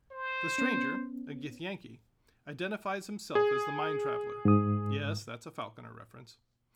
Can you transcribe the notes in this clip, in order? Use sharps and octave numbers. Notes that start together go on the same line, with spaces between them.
C5
B3 C#4
G#4
G#2 D#6